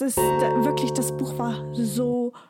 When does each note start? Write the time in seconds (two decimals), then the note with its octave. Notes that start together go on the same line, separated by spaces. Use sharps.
0.17 D2 A3 F#4 C5 A5 A#5